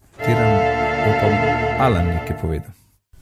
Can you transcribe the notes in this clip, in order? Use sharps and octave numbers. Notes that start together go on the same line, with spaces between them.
D2 A#2 D3 A4 E5 F5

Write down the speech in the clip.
katerem bo pa Alan nekaj povedal.